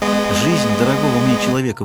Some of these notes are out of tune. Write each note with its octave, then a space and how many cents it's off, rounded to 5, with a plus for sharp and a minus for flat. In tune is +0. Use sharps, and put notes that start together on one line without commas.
G#3 +0 B3 +20 D#5 -30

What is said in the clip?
жизнь дорогого мне человека